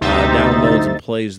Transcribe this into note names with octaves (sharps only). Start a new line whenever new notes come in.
D2 C3 D#4 C5 E5 A6